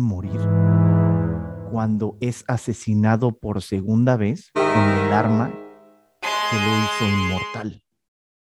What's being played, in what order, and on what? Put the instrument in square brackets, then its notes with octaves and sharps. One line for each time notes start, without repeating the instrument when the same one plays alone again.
[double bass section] E2 G#2 E3
[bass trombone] G#2 [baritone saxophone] D#3 [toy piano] G4 G5 [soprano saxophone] E5
[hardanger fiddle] G#3 C6